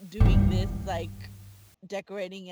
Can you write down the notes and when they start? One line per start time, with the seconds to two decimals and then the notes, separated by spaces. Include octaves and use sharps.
0.20 A2
0.25 G2